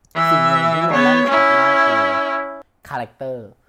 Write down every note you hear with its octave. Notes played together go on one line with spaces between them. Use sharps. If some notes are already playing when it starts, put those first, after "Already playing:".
E3 E5
B3 C#5
C#4 E4